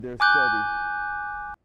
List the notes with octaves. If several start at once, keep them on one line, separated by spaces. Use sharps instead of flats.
G#5 D6 F#6 G6